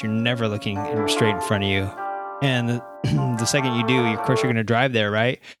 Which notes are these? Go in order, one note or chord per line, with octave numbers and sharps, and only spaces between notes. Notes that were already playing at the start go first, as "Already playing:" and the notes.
Already playing: C#3 C#4
D3 D4
E3 E4
F3 F4
G3 G4
F3 F4
G3 G4
A3 A4
A3 A4
A#2 A#3
A2 A3
G3